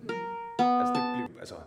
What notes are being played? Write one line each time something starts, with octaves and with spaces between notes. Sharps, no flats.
A#4
B3
A5